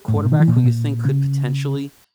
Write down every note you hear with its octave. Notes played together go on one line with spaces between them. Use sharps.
A2
G#2
B2
D#3
E3
A#2
B2
A#2
C#3